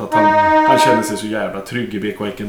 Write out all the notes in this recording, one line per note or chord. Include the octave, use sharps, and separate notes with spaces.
D#4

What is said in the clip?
Att han, han kände sig så jävla trygg i BK Häcken.